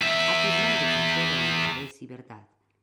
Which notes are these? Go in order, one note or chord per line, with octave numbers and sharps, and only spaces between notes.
E2 E5